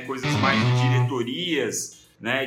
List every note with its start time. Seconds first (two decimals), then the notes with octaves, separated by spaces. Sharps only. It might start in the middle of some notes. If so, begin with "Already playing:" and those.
0.24 D3
0.34 G#2
0.43 F#3
0.53 A2
0.62 B2